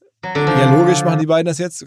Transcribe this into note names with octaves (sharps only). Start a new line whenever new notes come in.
F#3
D3
F3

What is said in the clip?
ja logisch machen die beiden das jetzt?